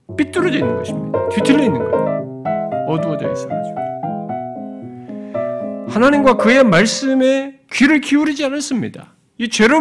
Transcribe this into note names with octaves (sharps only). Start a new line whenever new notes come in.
F#2
D#3 G#3 C4 D#4
F#2 A4 B4
D#3 G#3 C4 D#4
F#2 A#4 C5
A#4
D#3 G#3 C4 D#4 A4 B4
A#4
F#2 A#4
A4 B4
D#3 G#3 C4 D#4 A#4 C5
D5 E5
C3
E3 G#3 E5 F#5
C3 D#5 F5
E3 G#3 D5 E5
C3 B4 C#5
E3 G#3 D#5 F5
C3 E5 F#5
E3 G#3 F5 G5
B2 E5 F#5
G#3 C4
B2
G#3 C4
B2 D5 E5
G#3 C4
B2
G#3 C4
C5 D5